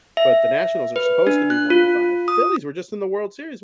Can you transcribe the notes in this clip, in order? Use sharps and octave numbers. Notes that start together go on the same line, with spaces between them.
E5
B4
D4
F#6
F4
D#6